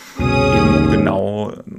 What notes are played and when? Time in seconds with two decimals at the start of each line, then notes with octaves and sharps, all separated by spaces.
0.19 C2 F2 B2 D3 C#4 G#4 D#6
0.54 D#2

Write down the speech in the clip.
eben um genau